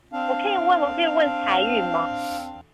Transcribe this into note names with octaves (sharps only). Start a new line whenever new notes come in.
C4 D4 F5